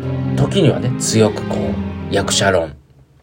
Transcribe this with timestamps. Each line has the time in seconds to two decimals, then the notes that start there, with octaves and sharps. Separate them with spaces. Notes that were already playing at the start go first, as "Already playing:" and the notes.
Already playing: F2 C3 G3 C#4
0.44 D#3 G#3 C4
1.00 G#2 F3 G#3 D#4 G4
1.57 F2 D#3 G3
2.14 G#2 G3 C#4 G#4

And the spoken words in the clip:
時にはね、強くこう、役者論、